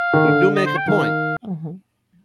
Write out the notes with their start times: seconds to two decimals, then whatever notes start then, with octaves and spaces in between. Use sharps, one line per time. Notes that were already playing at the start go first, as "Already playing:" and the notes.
Already playing: F5
0.13 D#3
0.25 D3
0.56 D#5
0.66 C5
0.77 G5
0.88 D#3 F5